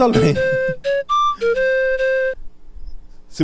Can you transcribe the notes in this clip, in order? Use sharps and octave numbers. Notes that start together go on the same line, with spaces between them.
A4
C5
C#5
D6
A#4
C5
C5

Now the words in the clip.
além. Se